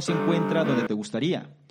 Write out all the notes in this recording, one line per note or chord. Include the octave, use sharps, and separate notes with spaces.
G3 D4 A4
A3 E4 B4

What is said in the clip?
se encuentra donde te gustaría,